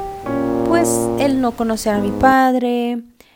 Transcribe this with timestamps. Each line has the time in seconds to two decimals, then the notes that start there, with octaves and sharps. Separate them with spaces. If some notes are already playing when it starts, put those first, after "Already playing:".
Already playing: G4
0.25 A#2 C#4
1.93 G#2 B3